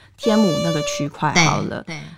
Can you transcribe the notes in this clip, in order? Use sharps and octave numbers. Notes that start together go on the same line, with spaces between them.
D5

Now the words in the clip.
天母那个区块好了，对，